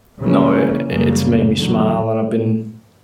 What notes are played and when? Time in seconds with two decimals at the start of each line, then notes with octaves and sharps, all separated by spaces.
0.21 C#3 E3 A#3 C#4
0.87 F#2 C#3 G3 A#3
1.54 E2 D3 F#3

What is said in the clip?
no, it, it's made me smile, and I've been